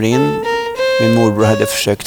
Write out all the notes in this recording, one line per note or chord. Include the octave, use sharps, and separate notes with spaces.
A4
A#4
C5
C#5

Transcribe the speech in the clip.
in. Min morbror hade försökt